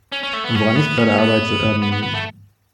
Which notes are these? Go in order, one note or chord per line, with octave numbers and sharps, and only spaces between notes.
C#4
C#4
A3
B3
C#4
B3
C#4
B3
B3
B3
B3
A3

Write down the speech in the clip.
und woran ich gerade arbeite, ähm,